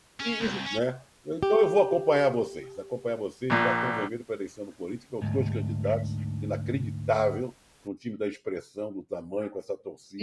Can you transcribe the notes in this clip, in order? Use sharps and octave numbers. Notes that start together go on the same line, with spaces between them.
C#4
C2
C#4
G4
A#1 A#2
D2 G#2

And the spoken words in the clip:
Exato. Né? Então eu vou acompanhar vocês, acompanhar vocês, cartão vermelho para eleição do Corinthians, para os dois candidatos, inacreditável, para um time da expressão, do tamanho, com essa torcida.